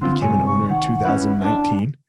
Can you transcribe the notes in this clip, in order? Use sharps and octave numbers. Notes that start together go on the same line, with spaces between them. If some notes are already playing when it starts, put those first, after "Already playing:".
D3 C4 F4 C6
G2 C3 C#5 G#5
C#6
D#3 F#5
C#4 E4 B4
D4 A5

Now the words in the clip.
Became an owner in 2019.